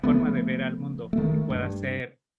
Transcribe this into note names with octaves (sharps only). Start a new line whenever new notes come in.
F3 A3 B3
D#3 A3
G2